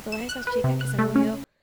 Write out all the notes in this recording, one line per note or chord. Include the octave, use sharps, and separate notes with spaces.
E7
F#6
B4
C3
F#6
A3
C#4